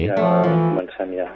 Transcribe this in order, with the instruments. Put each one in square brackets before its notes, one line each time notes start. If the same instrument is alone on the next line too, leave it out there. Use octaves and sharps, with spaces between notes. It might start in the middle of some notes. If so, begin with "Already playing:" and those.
[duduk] F3 [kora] A3
[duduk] E3 [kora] F3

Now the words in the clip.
ja comencem ja.